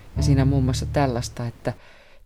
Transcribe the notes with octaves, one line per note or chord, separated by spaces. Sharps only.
D1 D2 A2 D3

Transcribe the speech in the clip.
Ja siinä muun muassa tällaista, että